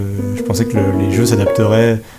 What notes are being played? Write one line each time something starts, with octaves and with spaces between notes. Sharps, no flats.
B3
A#3
B3
C#4
E4
F#4
A#4
C#5
A#4